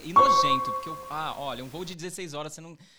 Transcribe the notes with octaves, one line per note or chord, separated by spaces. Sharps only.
C5 C#6